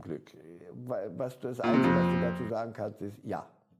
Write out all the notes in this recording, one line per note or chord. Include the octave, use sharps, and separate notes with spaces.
A#2
C3
F2